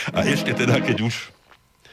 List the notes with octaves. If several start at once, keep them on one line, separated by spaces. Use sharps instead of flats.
E3 G#3 C4 D#4